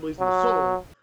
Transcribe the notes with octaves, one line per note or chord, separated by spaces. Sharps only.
F#3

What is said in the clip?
believes in the soul,